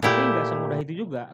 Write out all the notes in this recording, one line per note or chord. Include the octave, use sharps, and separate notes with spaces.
A#2 A3 E4 G4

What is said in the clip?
Tapi nggak semudah itu juga.